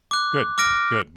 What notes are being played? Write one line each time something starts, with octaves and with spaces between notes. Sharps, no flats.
D6 F#6
D6 F6 A#6 D7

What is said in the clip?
Good, good.